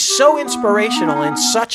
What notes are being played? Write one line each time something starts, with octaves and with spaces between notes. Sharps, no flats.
G4
E4
B3
A#3
B3
D#4
C#4
D#4
C#4
B3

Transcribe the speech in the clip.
so inspirational and such